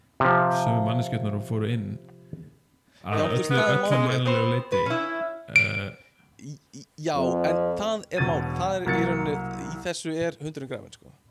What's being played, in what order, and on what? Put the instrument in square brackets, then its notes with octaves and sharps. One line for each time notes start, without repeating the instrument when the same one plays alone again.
[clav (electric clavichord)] C3 F3
[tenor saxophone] D#3
B3
G#3
[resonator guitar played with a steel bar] B3 C4 C5
B4
C#4 E4
[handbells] D7
[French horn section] F2
[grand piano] E1 B2 A6 D#7
C2 F#3 A#3 A6 C#7